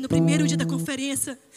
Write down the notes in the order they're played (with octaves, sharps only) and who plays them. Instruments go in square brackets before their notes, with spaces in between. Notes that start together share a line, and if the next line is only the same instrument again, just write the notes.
[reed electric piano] E3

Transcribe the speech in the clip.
no primeiro dia da conferência,